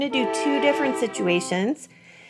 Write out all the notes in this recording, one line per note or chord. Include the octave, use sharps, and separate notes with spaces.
E4 G4 A4
C4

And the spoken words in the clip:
to do two different situations